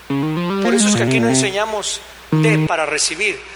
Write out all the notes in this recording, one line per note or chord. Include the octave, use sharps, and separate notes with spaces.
C#3
D#3
F3
G3
A#3
G#3
A#2
C3
A#2
C3
D#3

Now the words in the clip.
Por eso es que aquí no enseñamos dé para recibir,